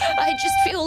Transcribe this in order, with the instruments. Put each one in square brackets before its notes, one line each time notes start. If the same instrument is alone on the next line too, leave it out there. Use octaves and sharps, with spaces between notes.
[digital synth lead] G5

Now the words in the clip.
I just feel